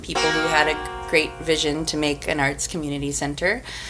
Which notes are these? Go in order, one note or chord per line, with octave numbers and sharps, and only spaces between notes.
A#3 C4 F#4